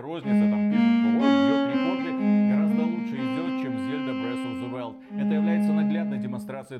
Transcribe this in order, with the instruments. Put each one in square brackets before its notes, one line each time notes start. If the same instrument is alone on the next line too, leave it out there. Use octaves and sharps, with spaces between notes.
[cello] G#3
A#3
C#4
C4
G#3
A#3
C4
C4
G#3